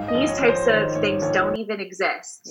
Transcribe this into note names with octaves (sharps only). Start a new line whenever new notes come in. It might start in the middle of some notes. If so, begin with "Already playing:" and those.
Already playing: G#2 F5
D#5
A#1
C#5
A#1
C5
D#3 C5
G#2 C#5
A#1 C#5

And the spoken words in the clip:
these types of things don't even exist.